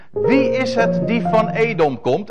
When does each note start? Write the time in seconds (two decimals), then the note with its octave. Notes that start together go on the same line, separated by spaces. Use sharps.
0.16 G#4
0.24 A#4
0.32 A#2 C5
0.55 A#2
0.78 F3 C#5
1.02 F3 D#5
1.25 D#3 F5
1.49 D#3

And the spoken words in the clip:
Wie is het die van Edom komt?